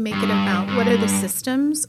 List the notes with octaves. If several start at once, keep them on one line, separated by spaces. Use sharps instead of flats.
G2
G2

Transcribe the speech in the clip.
make it about what are the systems